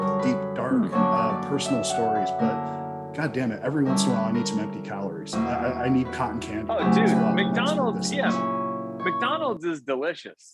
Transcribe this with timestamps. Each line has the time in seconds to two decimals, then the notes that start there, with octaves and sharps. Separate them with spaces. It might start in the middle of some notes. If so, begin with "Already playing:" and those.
Already playing: F#2 D3 G3 A#4 C#5
0.19 B4
0.92 F#2 D3 A#3 D4 C#5
1.30 D5
1.66 E5
1.90 F#5
2.15 B4
2.39 D3 A#3 E4 A#4
3.85 D3 G3 C#4 E4 A#4
4.09 B4
4.35 A#4
5.33 E2 B2 A#3
6.05 B4
6.79 D2 C#3 F#3 B3 E4 G4
7.15 B4
8.23 A#2 A#3 C#4 E4 C#5
9.00 C#5